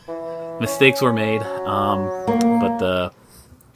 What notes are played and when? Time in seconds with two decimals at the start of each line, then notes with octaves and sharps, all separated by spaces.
0.08 E3
0.66 C#4
1.45 F#3
2.27 A#3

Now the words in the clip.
Mistakes were made. Um, but uh,